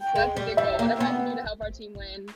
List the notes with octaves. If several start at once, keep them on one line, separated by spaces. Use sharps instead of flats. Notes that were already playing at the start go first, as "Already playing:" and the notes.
Already playing: G5
G#3
G3
G3 E5
A#3
B3